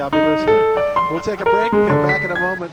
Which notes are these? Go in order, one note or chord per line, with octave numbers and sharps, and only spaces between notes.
D#4
A4
D5
C6
A#4
G#3
D3
B6
G#6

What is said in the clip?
I'll be listening. we'll take a break and come back in a moment.